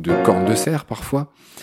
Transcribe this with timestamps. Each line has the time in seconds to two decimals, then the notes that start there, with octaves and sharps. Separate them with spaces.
0.09 B2 F#3 A#3 C#4 F4
0.45 D#4